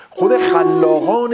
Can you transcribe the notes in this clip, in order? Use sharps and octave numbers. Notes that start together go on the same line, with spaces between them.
E4 F#4
F4
F4
D#4
E4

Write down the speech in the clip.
خود خلاقان